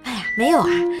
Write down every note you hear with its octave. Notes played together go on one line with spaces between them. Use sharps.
B6
F5
F4